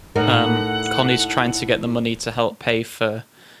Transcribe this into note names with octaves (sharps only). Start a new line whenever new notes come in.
A2 D#4 A#4 F#5